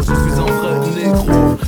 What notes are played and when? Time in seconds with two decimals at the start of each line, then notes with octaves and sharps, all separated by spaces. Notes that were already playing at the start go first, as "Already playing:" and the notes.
0.08 D2 B4
0.26 C#3
0.46 G#3 A#4
0.64 C#3
1.01 G3
1.28 E2 B2 D4